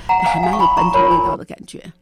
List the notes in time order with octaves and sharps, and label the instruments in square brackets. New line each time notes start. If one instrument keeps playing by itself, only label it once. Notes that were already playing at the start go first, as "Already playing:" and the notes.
[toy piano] F#5 A#5
F#5
F5 G#5
F5 G#5
C#6
G#5 B5
A#5 C#6
F4 A#4 C#5 G#5 B5
G#5 B5